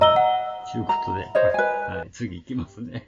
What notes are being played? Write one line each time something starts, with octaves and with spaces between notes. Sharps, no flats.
D#5 A#5 E6 G7
F#5
A#5
C5 C#5 D#5
B4 G#5